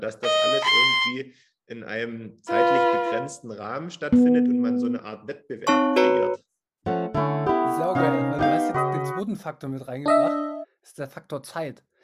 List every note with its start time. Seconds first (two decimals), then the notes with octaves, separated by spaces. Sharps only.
0.23 D#5
0.64 C6
2.50 F4 B4
4.13 B3
5.67 C4 D#4 C#5 A5 C#6
5.96 F#4 B4 C#5 A#5 C#7
6.86 F3 A3 C#4 F#5
7.14 D3 A3 C#4 E4
7.46 B3 E4 G4
7.95 C3 C#4 D#4 A#4 D#5 F5
8.39 B3 D#4 G4 F5 G5
8.74 C#3 F#4 B4 D#5
10.06 D4 D#5 E5